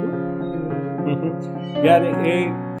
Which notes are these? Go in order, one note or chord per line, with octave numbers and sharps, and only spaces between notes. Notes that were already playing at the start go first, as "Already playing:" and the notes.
Already playing: C#3 F3 F4
C#3
F3
C#3
F3
C#3
F3
D4
B2 C#4
F#3
B2